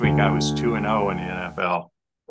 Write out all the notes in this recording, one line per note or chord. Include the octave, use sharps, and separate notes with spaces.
D2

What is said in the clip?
week I was two and zero oh in the NFL.